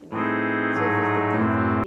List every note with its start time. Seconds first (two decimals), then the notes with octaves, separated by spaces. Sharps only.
0.12 A2 E3 C4 D#4 G#4 C5
0.73 G#2 F#3 A3 D#4 G#4
1.34 F#2 A2 E3 C4